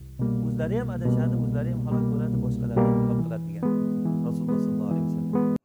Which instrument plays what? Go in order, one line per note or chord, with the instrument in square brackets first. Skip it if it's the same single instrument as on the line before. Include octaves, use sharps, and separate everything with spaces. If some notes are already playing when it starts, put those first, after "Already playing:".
Already playing: [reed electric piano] C2
B2 G3 A#3
C2
B2 G3 A#3
C2
B2 G3 A#3
C2
B2 G3 A#3
E3
G#3 B3
E3
G#3 B3
E3
G#3 B3